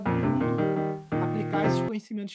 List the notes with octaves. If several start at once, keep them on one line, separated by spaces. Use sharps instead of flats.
F2 A#2
G2 C3
A#2 D#3
D#3 G3
D#3 G3
A#2 D#3
D#3
C3 F3